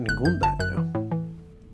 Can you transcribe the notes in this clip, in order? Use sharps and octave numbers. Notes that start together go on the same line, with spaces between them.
G1 F#6
F#2 G6
G1 A5
F#2 F#6
E3
A2
E3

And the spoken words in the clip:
ningún daño.